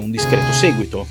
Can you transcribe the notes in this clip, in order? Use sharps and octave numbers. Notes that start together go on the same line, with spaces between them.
D2 C3 G#4